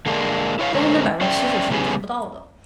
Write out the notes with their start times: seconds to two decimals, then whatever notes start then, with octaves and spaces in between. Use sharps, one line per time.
0.06 D3 G#3 A#3 D4
0.59 E4 B4 C#5 D#5 F5
0.74 D3 G#3 A3 A#4 C5 C#5
1.21 C#4 C5 D5 E5 G5
1.70 C#3 G3 B3 C#4 G#4